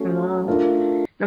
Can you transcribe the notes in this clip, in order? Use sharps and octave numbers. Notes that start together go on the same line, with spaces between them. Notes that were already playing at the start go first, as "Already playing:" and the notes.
Already playing: A3 C#4 F#4 A4
A3 D4 F4 A#4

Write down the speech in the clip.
No, no